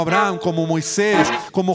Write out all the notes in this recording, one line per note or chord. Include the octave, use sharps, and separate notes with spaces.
A3
G2
A2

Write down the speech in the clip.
Abraham, como Moisés, como